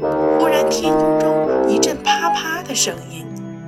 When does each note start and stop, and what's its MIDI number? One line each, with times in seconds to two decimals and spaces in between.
0.02 0.77 39
0.84 1.44 51
1.46 1.89 36
2.07 2.35 80